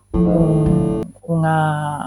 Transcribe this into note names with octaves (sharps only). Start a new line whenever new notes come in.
A2 F3
G#2
A2 G#3
F3